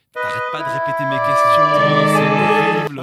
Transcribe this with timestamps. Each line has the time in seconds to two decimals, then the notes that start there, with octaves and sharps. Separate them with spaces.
0.16 B4 D#5
0.58 E4
1.14 D5
1.72 D#3 G#3 A4
2.15 G#4 G#5 A5